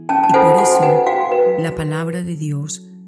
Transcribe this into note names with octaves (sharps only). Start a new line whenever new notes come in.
C#4 G5 A5
A5
F4 A4 C5 F#5 G#5
F#4 F#5 G#5
G5
B4 F#5 G#5
F#4 F5 G5
B4